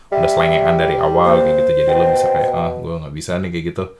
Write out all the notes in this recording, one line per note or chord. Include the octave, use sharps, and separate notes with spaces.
G3 E5
A#3 C5
B2 G5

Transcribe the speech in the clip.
udah selengean dari awal kayak gitu. Jadi lo bisa kayak ah gue nggak bisa nih kayak gitu.